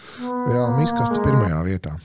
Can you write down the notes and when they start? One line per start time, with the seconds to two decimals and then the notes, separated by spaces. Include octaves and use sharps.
0.17 B3
0.64 A#3
1.11 G#3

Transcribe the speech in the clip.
Jā, miskaste pirmajā vietā.